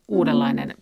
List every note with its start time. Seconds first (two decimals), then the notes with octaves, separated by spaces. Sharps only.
0.13 C#4
0.16 F4
0.18 C4
0.21 A#3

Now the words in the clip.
uudenlainen